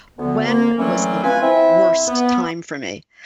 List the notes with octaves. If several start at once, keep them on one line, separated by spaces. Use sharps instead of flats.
D2 D3 B3
A#3
D3 E3 F#3 A3 C4 C#4
F4 B4 G#5
C4 E4 E5
B3